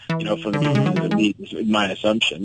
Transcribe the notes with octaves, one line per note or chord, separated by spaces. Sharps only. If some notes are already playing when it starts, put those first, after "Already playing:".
E3
D3
D3
G#3
F#3
E3
G#3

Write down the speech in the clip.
you know from the beginning of the meet, is my assumption.